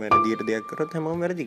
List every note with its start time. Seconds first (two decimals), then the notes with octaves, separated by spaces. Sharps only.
0.11 D6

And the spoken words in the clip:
වැරදියට දෙයක් කරොත් හැමෝම වැරදි